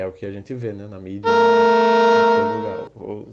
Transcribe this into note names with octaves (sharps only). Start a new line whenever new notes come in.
A3 A#4